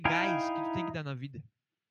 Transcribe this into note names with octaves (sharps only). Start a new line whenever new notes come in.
D#4 E4 F5 G5 G#5